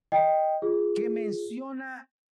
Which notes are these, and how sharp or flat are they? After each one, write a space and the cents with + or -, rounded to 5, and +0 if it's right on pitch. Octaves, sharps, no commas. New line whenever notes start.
D#5 +0 G5 +0
F4 +0 G#4 +0